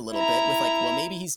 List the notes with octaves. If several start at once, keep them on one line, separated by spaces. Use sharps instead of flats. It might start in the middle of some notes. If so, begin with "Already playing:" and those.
E4 A#5